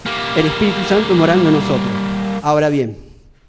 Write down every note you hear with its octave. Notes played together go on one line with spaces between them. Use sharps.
G3 A#3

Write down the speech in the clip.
el Espíritu Santo morando en nosotros. Ahora bien,